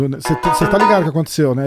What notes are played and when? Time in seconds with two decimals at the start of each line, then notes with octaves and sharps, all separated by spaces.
0.25 B2
0.43 B3 D#4 B4
0.61 B2 G#3
0.80 B3 D#4 B4